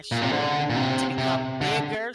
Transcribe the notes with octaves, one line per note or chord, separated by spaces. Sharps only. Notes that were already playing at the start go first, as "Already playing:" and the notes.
A#2
C3
D3
A#2
C3
C3
D3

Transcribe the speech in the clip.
show to become bigger.